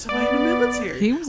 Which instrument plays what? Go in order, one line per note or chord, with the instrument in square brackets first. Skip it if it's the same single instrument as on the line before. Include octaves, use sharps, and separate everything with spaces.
[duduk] B3 [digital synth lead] D5